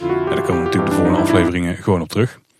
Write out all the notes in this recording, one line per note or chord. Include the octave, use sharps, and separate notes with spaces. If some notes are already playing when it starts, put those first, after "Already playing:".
Already playing: F2 D3 E4 F4
F#4
G4
G4
G4
G2 E3 G4
D4
D#4
E4
E4